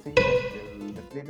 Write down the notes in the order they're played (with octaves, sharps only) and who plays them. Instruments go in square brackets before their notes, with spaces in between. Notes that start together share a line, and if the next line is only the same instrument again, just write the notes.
[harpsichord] B4